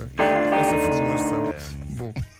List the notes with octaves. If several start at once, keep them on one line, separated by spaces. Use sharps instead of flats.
D3 A3 D4 D#4 G4
D#4
F4
D#4 G4
D#4